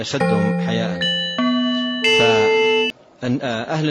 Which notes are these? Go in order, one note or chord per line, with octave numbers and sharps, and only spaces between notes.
F3 C5 A#6
A6 F#7
B3
A4 C7 E7 F#7